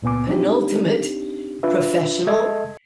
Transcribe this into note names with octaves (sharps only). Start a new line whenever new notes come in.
C#2 A#2 B3 G#5 D6
C4 D4 D#4 G4
D4 F4 B4 E5
G#3 A4 D#5 E5 G#6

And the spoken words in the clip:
penultimate professional